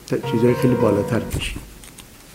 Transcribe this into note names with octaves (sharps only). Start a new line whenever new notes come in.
C#3 A#4
E2 C5
B4
F#3 A#4
B4
A#3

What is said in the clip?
چیزهای خیلی بالاتر کشید.